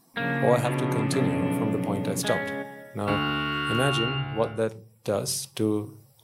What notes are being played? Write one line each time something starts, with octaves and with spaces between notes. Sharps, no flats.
C#3 F3 A#3 D4
B2
B1
G#3 C#4
D2 F#4 F6